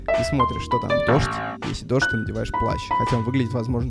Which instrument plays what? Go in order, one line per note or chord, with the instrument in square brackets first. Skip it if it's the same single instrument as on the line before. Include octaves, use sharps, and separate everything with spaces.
[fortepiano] E5
C6
B5
D5
A1
[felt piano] F#6
B5
B5